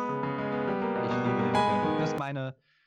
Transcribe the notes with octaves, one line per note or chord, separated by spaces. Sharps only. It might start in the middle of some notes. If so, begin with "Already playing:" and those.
Already playing: G#3 B3 B5 D#6
C#3
C#3
G#3
B3
G3
A#3
B2
B2
G3
A#3
G#3 G#5 B5
B3
D#3
D#3